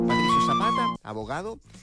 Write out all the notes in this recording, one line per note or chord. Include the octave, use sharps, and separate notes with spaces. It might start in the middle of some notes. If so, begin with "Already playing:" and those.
Already playing: A#2 F3 A#3
B5
C#6
D6
C#6
C6